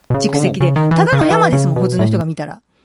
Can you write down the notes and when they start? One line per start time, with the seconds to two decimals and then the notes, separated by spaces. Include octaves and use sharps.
0.10 B2
0.14 C#3
0.61 C#3
0.76 D#3
0.91 E3
1.13 C#3
1.21 D#3
1.30 E3
1.53 C#3
1.76 B2
1.99 A2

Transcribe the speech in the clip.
蓄積で。ただの山ですもん、普通の人が見たら。